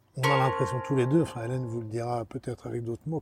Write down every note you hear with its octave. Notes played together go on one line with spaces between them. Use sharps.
C#4 A#4 C5 A5 C6 C#6